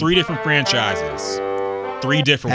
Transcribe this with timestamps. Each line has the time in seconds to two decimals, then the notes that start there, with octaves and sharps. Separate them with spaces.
0.14 A#3
0.28 A3
0.66 G3
0.87 A3
1.10 G2
1.83 C4